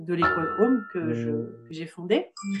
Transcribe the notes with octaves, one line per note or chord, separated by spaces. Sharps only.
E6 F6 A6
A#2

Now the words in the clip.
de l'école Home que, j'ai fondé.